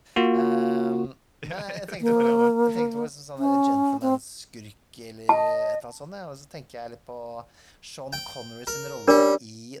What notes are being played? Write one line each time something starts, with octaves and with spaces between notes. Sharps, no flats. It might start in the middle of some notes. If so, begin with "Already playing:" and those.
A#3 F4 F#4
A#3
C#4
C4
D#5 A5
G5
A#4
G3 C#4 D4 A#4